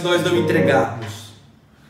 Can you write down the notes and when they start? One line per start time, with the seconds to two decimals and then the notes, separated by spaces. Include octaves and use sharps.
0.03 C#5
0.14 G#2 C5
0.35 G#2 A#4
0.56 G3 C#5